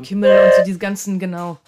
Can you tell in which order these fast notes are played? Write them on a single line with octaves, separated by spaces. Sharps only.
C5 D#5 D5